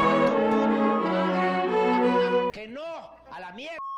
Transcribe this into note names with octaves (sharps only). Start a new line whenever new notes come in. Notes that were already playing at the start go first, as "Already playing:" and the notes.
Already playing: E3 G#3 B3 C#5
D#3 A3 C#4 A4
G#4
F#3 C#4 E4
F#4
F#3 B3 A4
B4